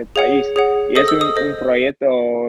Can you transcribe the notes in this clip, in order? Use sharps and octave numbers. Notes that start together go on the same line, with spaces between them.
G#4 C#5 F#5
G#4 C#5 F#5
A4 C5 D#5 D#6
E6
D#6
A4 C5 D#5